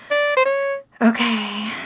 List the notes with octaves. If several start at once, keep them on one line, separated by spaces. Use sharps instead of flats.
D5
C5
C#5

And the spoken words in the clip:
Okay,